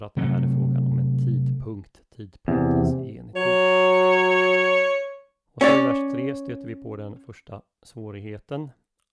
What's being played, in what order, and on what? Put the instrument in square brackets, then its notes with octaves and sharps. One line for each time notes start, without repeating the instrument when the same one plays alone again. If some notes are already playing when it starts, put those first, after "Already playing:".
[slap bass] C3 F#3 A3
[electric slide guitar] E2 [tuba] C3
[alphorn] F#3 [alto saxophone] C#5
[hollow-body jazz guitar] C#4 C#5 D5